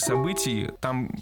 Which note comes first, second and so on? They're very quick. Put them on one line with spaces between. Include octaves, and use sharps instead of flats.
E5 E4 G4 G#5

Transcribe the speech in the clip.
событий. Там